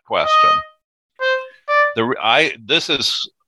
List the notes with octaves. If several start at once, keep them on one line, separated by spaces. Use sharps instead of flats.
D#5
C5
D5